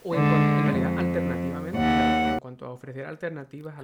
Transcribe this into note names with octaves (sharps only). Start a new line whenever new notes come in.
D3 G#3
F2
D#2 F#5